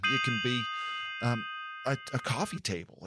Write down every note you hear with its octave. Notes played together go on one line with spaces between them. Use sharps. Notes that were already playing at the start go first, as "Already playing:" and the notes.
D#6 G6 C7 D#7 F#7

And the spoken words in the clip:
It can be um, a, a, coffee table.